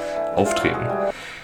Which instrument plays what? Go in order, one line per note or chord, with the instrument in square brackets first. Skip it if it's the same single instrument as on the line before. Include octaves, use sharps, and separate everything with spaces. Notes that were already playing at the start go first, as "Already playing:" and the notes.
Already playing: [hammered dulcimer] E3 D4 E4
A3
E3 F4
F#3 F#4
G#3 D4 G#4
G3 G4